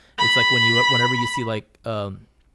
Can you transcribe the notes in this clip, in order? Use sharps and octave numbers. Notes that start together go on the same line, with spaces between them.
B5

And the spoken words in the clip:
It's like when you whenever you see like um